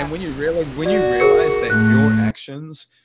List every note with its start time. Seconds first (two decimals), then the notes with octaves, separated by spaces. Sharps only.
0.86 F#4 D5
1.20 G#4 A#4 C#7
1.70 A2 F#6